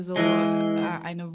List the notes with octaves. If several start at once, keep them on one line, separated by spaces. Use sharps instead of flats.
E3 G#3